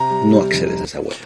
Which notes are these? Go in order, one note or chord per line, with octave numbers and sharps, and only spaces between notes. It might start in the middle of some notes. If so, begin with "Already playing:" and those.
Already playing: C3 A#5
G3
G3
F1